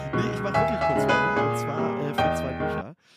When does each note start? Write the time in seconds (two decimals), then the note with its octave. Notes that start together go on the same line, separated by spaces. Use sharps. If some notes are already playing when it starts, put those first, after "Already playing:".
Already playing: C#2 D#5
0.13 B2 G#3
0.54 D#2 E5 G#5
0.81 E5 G#5
0.95 C#3 G#3
1.09 G#4 B4
1.36 A#2 G#4
1.77 G3 A#3
2.18 E2 D#5 G5
2.60 D#3 G#3